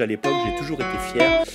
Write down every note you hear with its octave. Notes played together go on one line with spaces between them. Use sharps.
F4
F#3
E4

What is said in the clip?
à l'époque, j'ai toujours été fier.